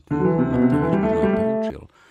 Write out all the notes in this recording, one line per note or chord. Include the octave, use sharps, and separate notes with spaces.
D3
F#3
E3
C3
B2
C3
D3
E3
G3
A3
A3
G3
A3